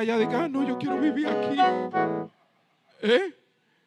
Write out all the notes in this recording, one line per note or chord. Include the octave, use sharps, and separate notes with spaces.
A2 E3 G#3 B3
B2 F#3 B3
A2 G#3 B3 F#4
C#3 G#3 B3 D#4
G#2 F#3 B3 F#4
A2 E3 G#3 B3 F#4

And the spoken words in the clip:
allá de que, ah, no, yo quiero vivir aquí. ¿Eh?